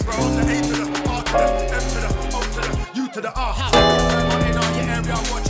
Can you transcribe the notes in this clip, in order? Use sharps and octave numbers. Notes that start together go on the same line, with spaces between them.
C3 D4
F#4 C#5 D5 F5
E2 C3 E3 G#4 D5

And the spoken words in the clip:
pro. The A to the R to the M to the O to the U to the R. Big time out in all your area, watch